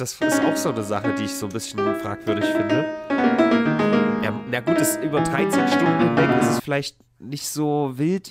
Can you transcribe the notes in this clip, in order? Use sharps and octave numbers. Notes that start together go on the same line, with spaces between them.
D#4
C#4
D#4
C#4
G4
E4
E4
D#4
E4
D#4
C#4
B3
A#3
E4
A#3
D#3
G#3
A#3
E4
D#4
E3
G3
C#4
B3
C#4
E3
A#2
C#3
B2
A#2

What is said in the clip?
Das ist auch so eine Sache, die ich so ein bisschen fragwürdig finde. Ja, na gut, es, über 13 Stunden hinweg ist es vielleicht nicht so wild.